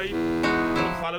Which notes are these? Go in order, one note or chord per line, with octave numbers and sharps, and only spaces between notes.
E2
G#3 D#4 F#4
F3 F#3 E4